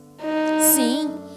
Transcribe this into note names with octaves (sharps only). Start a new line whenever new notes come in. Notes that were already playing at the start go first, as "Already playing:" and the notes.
D#4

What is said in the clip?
Sim.